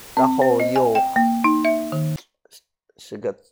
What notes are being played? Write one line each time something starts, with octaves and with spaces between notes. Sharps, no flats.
C4
C5
D#5
G#5
G5
A#3
D#4
E5
D#3